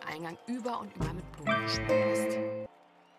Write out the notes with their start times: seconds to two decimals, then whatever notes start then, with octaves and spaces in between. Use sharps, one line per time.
1.00 G#1 C3 D#3
1.47 A2 E5 D6 G6
1.89 D#4 C5